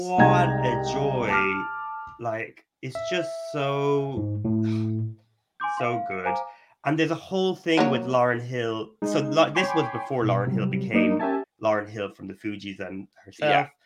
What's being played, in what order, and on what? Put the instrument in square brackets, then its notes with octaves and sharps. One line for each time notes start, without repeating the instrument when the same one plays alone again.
[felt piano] C2 G#3 D#4 G5 A#5 G#6
A5 D6 F6
[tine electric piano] E5
G#2
A2
[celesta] G#5 C6 D6 G6
F5 C6
F5
C#7
C5 F5 G#5 A#5 D6
[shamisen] F#3 A#3 C#5
[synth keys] G#3 D#4
C#5 G5 G#5 B5 C6 D6
B2
C3 F#3 G3
F#3 A#3 D4 D#4
C#4 G4 A#4 E5 G#5 A5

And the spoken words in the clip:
What a joy. Like, it's just so, so good. And there's a whole thing with Lauryn Hill. So, like, this was before Lauryn Hill became Lauryn Hill from the Fugees and herself.